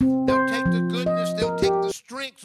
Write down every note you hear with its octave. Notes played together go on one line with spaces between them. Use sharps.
C4
C5
F3
D#5
A#4
G4